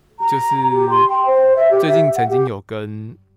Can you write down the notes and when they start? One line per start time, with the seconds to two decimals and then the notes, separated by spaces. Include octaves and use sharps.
0.19 A#5
0.71 G4
0.90 C6
1.09 G5
1.26 C5
1.56 E5
1.71 G4
1.85 E5
2.15 F#5
2.29 G4